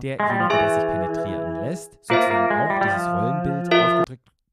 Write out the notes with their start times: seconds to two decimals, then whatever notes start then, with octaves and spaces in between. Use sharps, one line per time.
0.20 G#3
0.30 G3
0.40 F3
0.50 E3 G#4 E5 G#5
2.10 A#3 F4 C5 E5
2.31 A#3
2.50 G#3
2.70 G3
2.81 G3
2.91 F3
3.71 F4 A#4 E5